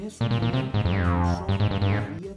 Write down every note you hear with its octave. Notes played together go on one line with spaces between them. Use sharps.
A#2
A#2
A#2
C3
G#2
F2
G2
F2
G2
G#2
G2
G2
G#2